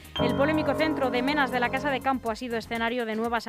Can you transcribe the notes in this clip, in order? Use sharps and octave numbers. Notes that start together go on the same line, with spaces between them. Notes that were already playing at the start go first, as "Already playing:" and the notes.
F#1 G7